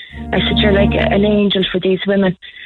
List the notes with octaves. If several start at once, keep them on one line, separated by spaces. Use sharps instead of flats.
D2 A#3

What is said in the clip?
I said, you're like an angel for these women.